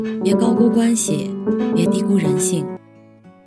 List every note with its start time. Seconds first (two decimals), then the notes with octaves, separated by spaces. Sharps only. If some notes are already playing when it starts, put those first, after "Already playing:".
Already playing: A3
0.21 F#3
0.32 G3
0.44 B3
0.57 A3
1.08 G3
1.47 A3
1.60 B3
1.73 A3
1.86 G3
2.24 F#3